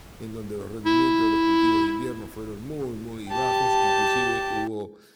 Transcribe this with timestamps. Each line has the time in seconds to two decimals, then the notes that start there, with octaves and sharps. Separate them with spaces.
0.86 E4
3.31 G4 A5